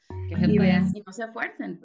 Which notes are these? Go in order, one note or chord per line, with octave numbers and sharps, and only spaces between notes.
F#2
D#3 F#3 A3
F#3